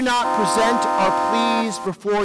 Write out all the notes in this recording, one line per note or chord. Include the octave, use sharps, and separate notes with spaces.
C4 D#4 F4